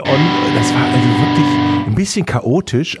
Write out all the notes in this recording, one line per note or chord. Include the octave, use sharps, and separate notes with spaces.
G2 B2